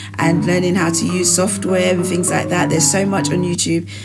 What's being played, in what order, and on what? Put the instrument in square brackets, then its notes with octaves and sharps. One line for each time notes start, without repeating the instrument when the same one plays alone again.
[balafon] D3 D4
C#4
C4
E3 E4
F3 F4
G3 G4
G3 G4
G4
F#3 F#4
D#3 D#4
D3 D4
C4
C4
D3 D4